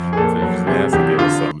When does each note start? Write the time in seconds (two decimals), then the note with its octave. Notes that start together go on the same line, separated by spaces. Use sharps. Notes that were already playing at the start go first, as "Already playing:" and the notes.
Already playing: F2
0.13 G#4
0.17 A#2 A4
0.42 F#3
0.67 C3 G#4
0.93 E2 G4
1.18 D3 F4